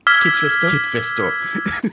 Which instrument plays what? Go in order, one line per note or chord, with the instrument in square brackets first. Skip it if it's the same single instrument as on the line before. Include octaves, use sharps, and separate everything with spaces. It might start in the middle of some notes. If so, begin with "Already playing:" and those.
[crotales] D6 E6 F6 G#6 B6 G7